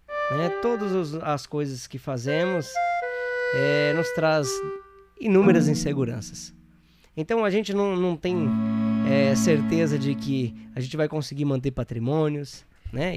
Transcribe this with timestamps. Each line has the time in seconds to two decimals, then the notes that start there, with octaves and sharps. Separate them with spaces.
0.11 D5
0.45 G4
2.27 C5
2.76 F5
3.02 B4
4.43 G4
5.42 D#3 F3 A#3 B3 D#4
8.30 A2 C#4